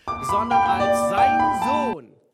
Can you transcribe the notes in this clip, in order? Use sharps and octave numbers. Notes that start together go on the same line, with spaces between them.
D6
B5
G5
G5
D5
G5
B5
A5